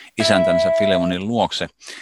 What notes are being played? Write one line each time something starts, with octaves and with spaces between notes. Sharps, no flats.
E4